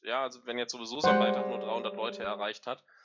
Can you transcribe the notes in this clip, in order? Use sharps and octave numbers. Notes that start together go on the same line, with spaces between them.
G3 G#3 C5 F#5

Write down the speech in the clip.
Ja, also wenn jetzt sowieso so ein Beitrag nur 300 Leute erreicht hat,